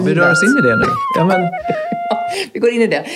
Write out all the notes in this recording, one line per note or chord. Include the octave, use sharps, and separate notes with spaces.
F6
F#6
F6
D#6
C#6
C6
A#5
F#5
F5
F#5
D#5
F5
D#5
F5